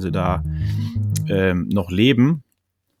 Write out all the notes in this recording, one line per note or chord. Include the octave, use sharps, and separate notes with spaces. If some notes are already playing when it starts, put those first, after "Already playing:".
D#3
D#2
D#3
G#2
A#3
G#2
D#3